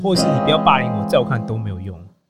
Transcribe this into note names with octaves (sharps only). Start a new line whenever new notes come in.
E3 G#3 C4 C#4 F4 D#5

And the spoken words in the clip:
或是你不要霸凌我”，在我看都没有用。